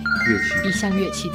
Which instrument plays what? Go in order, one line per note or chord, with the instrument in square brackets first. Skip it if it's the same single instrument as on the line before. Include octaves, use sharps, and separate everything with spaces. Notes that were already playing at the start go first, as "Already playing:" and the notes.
[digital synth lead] F6
F#6
G6
C7
A#6